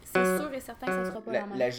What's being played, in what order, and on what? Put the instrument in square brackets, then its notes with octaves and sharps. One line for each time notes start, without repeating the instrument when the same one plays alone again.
[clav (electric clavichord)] F#3
F#3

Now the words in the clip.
C'est sûr et certain que ça sera pas la, même.